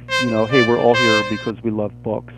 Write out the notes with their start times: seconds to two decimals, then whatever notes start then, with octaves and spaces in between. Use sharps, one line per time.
0.10 C5
0.52 D5
0.94 C5